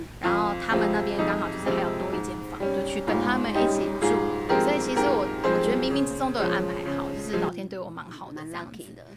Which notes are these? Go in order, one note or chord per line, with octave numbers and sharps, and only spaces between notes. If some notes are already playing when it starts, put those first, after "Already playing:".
F2 F4
C3 F3 G#3 C4 F4
F2 D#4
C3 F3 G#3 C4
G#2
G3 C#4
G#2 F4
G3 C#4 D#4 G4
G#2 F4 G#4
F3 G#3 C4 G4 A#4
G#2 G4 A#4
F3 G#3 C4 G#4 C5
C#3
F3 G#3 C#4
C#3
F3 G#3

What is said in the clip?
然后他们那边刚好就是还有多一间房，我就去跟他们一起住。所以其实我我觉得冥冥之中都有安排好，就是老天对我蛮好的这样子的。